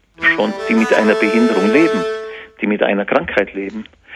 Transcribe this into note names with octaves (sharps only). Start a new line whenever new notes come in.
E3
G3
A3
B3
B3
A3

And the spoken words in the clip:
schon, die mit einer Behinderung leben, die mit einer Krankheit leben?